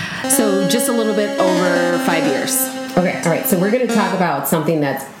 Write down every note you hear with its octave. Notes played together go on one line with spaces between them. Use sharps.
C4
C#4
E4
D#4
D4
C#4
C4
C4
C#4
B3
C4
A#3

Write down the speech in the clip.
So just a little bit over five years. Okay, all right. So we're going to talk about something that's